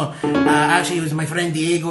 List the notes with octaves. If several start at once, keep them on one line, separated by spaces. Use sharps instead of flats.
D3
C#4
D3